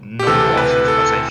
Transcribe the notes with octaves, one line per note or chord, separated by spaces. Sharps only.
G4
D2 C3 E3 A4
B4
A4